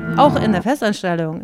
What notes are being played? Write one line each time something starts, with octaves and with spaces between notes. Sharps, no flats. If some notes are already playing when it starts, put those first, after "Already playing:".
Already playing: E2 E3 A3 E4 F6
F2 D3 A3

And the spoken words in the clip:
Ja. Auch in der Festanstellung.